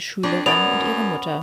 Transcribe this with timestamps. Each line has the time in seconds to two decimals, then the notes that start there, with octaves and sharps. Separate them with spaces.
0.23 F2 D4
0.46 F#2 B3 C#4 D5 F7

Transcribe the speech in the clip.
Schülerin und ihre Mutter